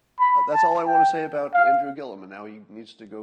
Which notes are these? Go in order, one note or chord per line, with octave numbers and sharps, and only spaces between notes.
B5
A5
G5
F5